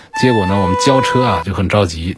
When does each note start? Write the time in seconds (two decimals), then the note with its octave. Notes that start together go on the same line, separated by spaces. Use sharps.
0.14 A5
0.49 B4